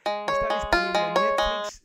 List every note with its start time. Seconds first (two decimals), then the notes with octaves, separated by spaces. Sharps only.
0.06 G#3
0.28 C#5
0.50 G#3
0.73 F4
0.95 G#3
1.16 C#5
1.38 G#3